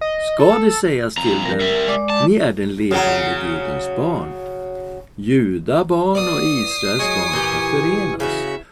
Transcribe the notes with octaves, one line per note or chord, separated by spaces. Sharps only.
D#5
A4
F2 A#5
A#4
G3 E5
G#3 D5 D6
A5
C#3 F#3
E3 B3 D5 D#6 C7
F#3 G#3 D#5 G#5 C#6
A#2 E3 G4
C#3 C#4 F#4 E5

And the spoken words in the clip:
Ska det sägas till dem, ni är den levande Gudens barn. Juda barn och Israels barn ska förenas